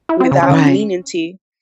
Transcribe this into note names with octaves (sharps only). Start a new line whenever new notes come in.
E4
C4
C#3
C#4